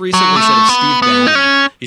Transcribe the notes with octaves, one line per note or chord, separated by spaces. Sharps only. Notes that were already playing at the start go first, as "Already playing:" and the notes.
F#3
A3
B3
B3
D#4
C#4